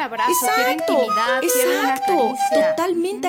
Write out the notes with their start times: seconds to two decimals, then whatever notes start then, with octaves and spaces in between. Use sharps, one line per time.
0.17 B5
0.43 F#5
0.79 E5
1.08 D#6
1.27 C5
1.47 B4
1.83 G5
2.01 G5
2.38 G5
2.51 D#5